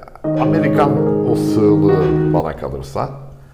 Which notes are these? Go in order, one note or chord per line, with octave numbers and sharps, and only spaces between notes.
D#3 D#5
C#5
G#2 C#5
D#5
D#3 C#5
G#4
G#2
A#4
G#2 G#4
D#3
D#3
D#3
D#3 F#4
D#3